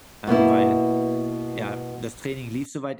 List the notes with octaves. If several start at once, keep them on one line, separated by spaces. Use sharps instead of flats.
B2 A#3 B3 E4